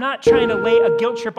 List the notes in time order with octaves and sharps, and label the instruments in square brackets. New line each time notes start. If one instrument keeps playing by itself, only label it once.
[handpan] A#4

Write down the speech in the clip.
not trying to lay a guilt trip